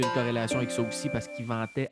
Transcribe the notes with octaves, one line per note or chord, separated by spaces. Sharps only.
F3 B5
C4 D4 D7